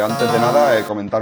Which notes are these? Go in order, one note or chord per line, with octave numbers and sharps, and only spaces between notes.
C#3
A#3
D3
A#2